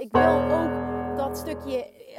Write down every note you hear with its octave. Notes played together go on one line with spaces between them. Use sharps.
E1 E2 C5 C#5 F#5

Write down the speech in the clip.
Ik wil ook dat stukje,